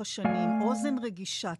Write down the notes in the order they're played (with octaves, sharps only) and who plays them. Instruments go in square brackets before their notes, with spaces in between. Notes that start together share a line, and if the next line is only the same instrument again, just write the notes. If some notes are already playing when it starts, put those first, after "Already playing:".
[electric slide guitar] A3 D5 F5 G#5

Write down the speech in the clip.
השנים, אוזן רגישה,